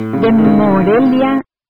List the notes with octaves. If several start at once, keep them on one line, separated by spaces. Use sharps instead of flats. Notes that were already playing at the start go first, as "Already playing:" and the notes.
Already playing: A2
C#3
D#3
C#3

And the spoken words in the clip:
de Morelia